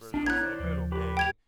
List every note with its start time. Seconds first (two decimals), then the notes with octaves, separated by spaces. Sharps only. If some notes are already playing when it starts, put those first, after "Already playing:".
0.14 A#1 D4
0.26 B3 E4 C#5 A#5 F#6 G#6
0.43 C5 D5
0.60 D#2 C#3 F3
0.92 G4 B4 B5
1.17 G5 G#6 F7